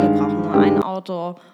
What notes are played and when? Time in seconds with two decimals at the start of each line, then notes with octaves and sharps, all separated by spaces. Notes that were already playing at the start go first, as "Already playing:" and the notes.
Already playing: G2 D#3 G#3 F5
0.54 G2 D#3 G#3 G4